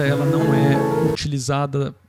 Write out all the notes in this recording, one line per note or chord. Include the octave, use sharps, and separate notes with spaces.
C#3 B4
E3
A3 G#4
C#3
C#4 A4
E3 A#4